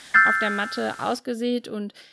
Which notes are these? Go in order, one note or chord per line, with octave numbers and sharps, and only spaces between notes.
E6 F6 G6 A6 C7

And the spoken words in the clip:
auf der Matte ausgesät und